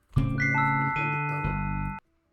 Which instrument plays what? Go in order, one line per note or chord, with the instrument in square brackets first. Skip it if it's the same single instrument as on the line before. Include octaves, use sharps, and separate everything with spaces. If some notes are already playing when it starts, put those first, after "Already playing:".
[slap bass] A2 C#3 C4 [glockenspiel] D6
[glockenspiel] F#6 B6 C7
A5 E6
[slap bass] D3 [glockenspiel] D#7
[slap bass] G1